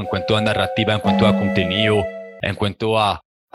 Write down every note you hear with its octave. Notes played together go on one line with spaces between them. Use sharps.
C5 F#5
G3 A#4 C#5 E5 G#5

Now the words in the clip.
en cuanto a narrativa, en cuanto a contenido, en cuanto a,